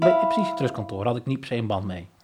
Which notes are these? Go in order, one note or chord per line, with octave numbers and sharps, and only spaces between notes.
E4 F5 B5